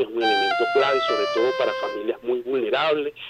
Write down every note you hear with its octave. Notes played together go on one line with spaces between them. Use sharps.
G5
F5
E5
D5
C5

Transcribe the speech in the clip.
es un elemento clave, sobre todo para familias muy vulnerables,